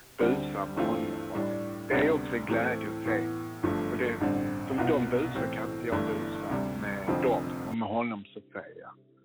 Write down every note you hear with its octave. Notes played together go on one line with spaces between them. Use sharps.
D2 D3 G3 C4
G2 E3 A3 C4 F4
A2 G3 D4
D2 C3 G3 B3 D4
A2 E3 A3 C4
A2 E3 B3
G1 G2 F3 A3
A1 G2 D3 G3 C4
C2 B2 B3 F4
A2 E3 A3 C4
G1 G2 E3 A3 D4
D2 C3 G3
F1 F2 D3 F3 C4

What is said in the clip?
busar med honom. Och det är också en glädje att se. Och det, som de busar kan inte jag busa med dem, med honom så att säga.